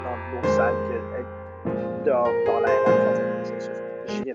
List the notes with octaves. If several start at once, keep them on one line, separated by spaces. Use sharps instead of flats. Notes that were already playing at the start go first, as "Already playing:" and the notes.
Already playing: F2 C3
F2 D#3 G#3 C5
A#2 F3 G#3
A#4
G#4
C5
A#2 F3 G#3 C5
G#3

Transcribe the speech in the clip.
dans de l'eau sale que être dehors dans l'air à 35 degrés Celsius. J'irai